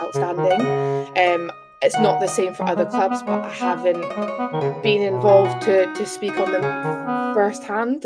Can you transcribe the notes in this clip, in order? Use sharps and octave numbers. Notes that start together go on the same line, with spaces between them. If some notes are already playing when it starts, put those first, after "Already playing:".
Already playing: D#5
C#3
D#3
F#5
C#3 D#5
D#5
D#3 F#5
D#5
F#3
G#3
B3
B3
G#3 C#5
B3
D#5
C#5
D#5
G#3
D#5
C#5
B3
D#3
C#3 B4
C#3
B2
G#4
F#4
D#4
D#4
F#4
D#4
F#4
D#4
C#3 C#4
D#3
B3